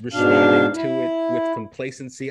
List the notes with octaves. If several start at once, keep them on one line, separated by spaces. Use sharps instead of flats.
G#2 B2 D4 F5
E4